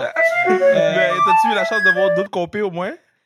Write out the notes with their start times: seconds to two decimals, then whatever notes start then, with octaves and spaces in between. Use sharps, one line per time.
0.13 E5
0.30 F5
0.45 F#4
0.59 C#5
0.75 D5
0.91 E5
1.10 D6
1.28 A5
1.43 G#5
1.57 E5
1.70 G#6
1.94 D5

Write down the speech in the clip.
Euh, Mais t'as-tu eu la chance de voir d'autres compés au moins?